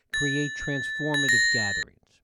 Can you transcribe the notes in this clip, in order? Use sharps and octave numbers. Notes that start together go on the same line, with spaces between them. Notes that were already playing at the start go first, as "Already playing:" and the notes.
A6
A6
A#6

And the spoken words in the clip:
create transformative gatherings.